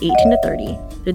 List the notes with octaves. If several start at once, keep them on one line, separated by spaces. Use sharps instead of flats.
F#5
D#5
C#5
E5